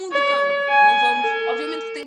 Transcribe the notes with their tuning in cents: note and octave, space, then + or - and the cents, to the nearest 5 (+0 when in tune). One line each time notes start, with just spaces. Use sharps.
C#5 +35
G#5 +10
A4 +45